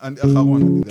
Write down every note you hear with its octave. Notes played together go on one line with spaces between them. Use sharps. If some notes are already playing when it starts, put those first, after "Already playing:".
C#3
F3